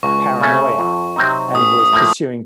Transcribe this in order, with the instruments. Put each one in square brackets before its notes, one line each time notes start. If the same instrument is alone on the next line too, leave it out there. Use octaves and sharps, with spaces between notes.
[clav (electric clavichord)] C#2 [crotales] C#6
[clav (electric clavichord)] C#3 A3 C#4 A4
F2
C3 F#3 C4 D#4
[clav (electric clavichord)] A1 [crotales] D#6
[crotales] D#6
[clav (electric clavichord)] A2 F3 A#3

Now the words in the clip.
paranoia and was pursuing